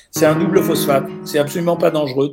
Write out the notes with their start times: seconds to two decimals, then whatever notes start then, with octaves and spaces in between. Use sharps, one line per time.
0.16 D#3
0.26 D#3
0.36 E3
0.46 F#3
0.56 G#3
0.75 F#3
1.75 E3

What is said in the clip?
C'est un double phosphate. C'est absolument pas dangereux.